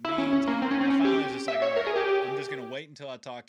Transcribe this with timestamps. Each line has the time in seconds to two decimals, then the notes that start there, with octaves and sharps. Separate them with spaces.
0.05 E4
0.18 C#4
0.33 C#4
0.47 A#3
0.62 C4
0.71 C#4
0.81 C4
0.90 C#4
1.05 G4
1.48 E5
1.62 C#5
1.76 A#4
1.86 G#4
1.96 G4